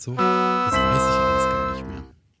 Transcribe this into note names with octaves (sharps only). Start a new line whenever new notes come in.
F#3 B3 E6
C2 C5 B6 F#7